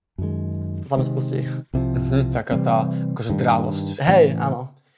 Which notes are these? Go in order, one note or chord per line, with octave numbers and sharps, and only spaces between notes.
F#2 D#3 G#3
C3 D#3 G#3
C2 C3 F3
C3 E3 G3 C4
G2 D#3 G3
A2 E3 A3 C#4